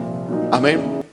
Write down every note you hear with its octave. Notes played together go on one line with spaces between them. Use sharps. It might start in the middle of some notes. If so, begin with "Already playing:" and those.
Already playing: C2 A#2 F3
A#2 F#3 A#3 D#4
E2 C#3 E3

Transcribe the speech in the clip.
Amén.